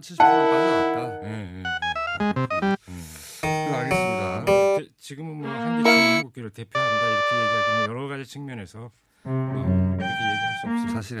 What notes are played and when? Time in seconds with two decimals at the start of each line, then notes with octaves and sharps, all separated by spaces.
0.20 D#3 E4 F#5 A5
1.65 F#5
1.82 G#5
1.96 E5
2.07 F5
2.20 G#3
2.36 C3
2.50 D#5
2.62 G3
3.43 D#3
3.91 F#3
4.47 G3
5.43 A#3
5.85 E4 A#4 F5 C#7
6.75 D5
9.25 C3
9.63 F#2
10.01 G5
10.66 A#3